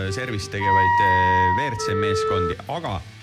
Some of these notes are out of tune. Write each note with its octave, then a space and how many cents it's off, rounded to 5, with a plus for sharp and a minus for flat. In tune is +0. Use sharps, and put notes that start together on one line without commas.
G4 -15
A#5 +35
A4 -10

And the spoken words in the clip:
service tegevaid äh, WRC meeskondi, aga